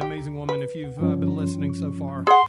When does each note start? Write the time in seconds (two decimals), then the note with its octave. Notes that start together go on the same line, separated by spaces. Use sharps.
0.01 G4
0.49 B4
0.99 G2 F3 C#4
2.27 G#4 F#5 C6